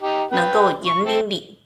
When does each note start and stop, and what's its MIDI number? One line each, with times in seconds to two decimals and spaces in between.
0.02 0.24 63
0.02 0.24 67
0.31 0.71 71
0.31 0.71 79
0.87 0.99 85
1.05 1.19 60
1.05 1.19 69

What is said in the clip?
能够引领你。